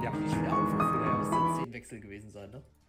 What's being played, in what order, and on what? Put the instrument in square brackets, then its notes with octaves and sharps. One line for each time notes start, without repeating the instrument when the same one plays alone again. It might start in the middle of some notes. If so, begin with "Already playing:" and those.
Already playing: [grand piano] E1 G#3 [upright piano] A#5
[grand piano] D#3
E2
[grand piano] G#3 [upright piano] C#6
[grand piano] E1
[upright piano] D#6
[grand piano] D#3
[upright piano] C#6
[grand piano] E2
[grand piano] E3 [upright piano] B5